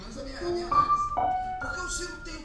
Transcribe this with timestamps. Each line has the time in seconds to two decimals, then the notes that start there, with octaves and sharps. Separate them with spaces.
0.16 C#5
0.41 F4
0.71 D6
1.17 F#5
1.61 F6